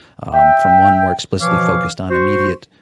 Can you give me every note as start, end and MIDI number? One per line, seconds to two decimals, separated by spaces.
0.33 1.14 76
0.33 1.14 79
1.41 1.87 47
1.41 1.87 52
1.41 1.87 53
1.41 1.87 73
1.41 1.87 77
1.41 1.87 86
2.10 2.50 66
2.10 2.50 72
2.10 2.50 85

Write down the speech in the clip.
um, from one more explicitly focused on immediate